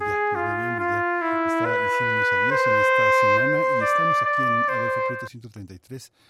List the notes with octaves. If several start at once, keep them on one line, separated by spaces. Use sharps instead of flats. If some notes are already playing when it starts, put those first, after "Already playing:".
Already playing: G#4
F4
F4
E4
B4
C5
C5
D5
D5
C5